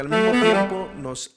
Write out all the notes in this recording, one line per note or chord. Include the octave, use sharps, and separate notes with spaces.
A3
B3
A3
G3